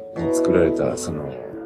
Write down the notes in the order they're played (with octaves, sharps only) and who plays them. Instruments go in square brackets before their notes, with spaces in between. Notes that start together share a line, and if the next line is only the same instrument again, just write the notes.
[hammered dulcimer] B2 A#5 [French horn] E4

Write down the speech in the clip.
に作られた、その、